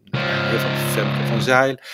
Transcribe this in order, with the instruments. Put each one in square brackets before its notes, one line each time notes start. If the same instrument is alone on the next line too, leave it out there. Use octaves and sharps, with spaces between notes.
[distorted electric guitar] C#2 F3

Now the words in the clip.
nou, heel veel Femke van Zijl,